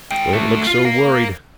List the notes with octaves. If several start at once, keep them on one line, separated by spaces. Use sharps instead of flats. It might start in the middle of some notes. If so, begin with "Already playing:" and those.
G#3 G5
D3 A3
F4
A#4 F5